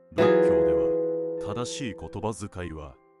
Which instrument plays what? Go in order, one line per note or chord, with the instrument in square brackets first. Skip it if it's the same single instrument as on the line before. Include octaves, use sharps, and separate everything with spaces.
[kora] E3 F#3 F4 G#4